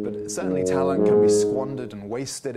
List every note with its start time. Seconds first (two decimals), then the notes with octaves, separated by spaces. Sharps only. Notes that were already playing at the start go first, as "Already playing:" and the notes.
Already playing: G#2
0.42 F#2
0.97 G#2